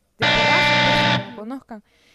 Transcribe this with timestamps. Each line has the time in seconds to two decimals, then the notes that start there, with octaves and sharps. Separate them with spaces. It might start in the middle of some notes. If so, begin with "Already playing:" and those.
0.22 B1 D4